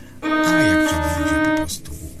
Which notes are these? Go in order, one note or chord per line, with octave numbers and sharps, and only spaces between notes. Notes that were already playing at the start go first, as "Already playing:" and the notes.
D#4
D4
D#4